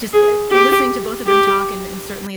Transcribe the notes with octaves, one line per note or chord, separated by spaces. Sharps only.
G#4
G4
G4